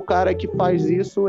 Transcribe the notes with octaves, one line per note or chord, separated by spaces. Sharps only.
F2 A4
A4
G#4
C3 E3 G3 G4
F#4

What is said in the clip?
cara que faz isso